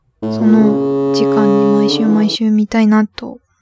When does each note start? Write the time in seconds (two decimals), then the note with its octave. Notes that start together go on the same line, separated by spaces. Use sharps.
0.22 A2
0.41 A#2
0.59 C#3
1.89 D3
2.08 E3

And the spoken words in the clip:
その時間に毎週毎週見たいなと